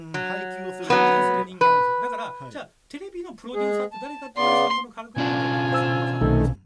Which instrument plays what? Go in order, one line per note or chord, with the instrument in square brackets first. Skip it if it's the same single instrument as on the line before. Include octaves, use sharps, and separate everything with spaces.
[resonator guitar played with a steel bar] F#3
F#3 B3
B4
[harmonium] G#3 G#4
A5
[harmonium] C#3 B3 D5 [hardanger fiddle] C6
[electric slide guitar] B2 C#4 D4 [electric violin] F4 G#5
[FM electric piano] C5 E6
[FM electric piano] B1 C3 [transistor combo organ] D#3 A3